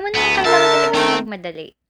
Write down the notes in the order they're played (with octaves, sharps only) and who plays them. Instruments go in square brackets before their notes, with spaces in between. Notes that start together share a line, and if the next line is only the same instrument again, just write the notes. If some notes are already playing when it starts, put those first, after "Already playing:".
[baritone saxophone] D2 [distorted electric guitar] B3
[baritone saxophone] D3 [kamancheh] A#4 [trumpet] E5 [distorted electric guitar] A5
[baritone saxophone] D#3 [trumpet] A3 [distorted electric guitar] C4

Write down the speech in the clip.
mo naman kailangan talagang magmadali